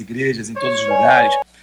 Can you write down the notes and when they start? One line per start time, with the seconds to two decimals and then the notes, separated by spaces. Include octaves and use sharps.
0.55 C#5
0.88 B4 D5 G#5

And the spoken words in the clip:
igrejas, em todos os lugares,